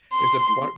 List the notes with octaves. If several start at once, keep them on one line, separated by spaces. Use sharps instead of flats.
C6